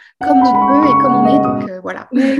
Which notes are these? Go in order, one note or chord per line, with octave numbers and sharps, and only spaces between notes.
C#4 F#5
B5
G#3 B5
C#6
C#3 C#6
F#5
G#3
D#5
B2 D#6